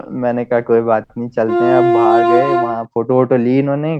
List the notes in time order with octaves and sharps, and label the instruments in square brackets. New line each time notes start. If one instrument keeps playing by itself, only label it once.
[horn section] F4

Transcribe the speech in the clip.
मैंने कहा कोई बात नहीं चलते हैं। अब बाहर गए वहाँ फ़ोटो वोटो ली इन्होंने